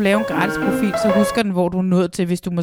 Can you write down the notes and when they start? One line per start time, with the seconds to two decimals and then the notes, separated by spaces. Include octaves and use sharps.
0.13 C#5
0.31 D#3
0.62 C4
0.94 E5
1.09 C#5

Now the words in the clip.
lave en gratis profil, så husker den, hvor du er nået til, hvis du må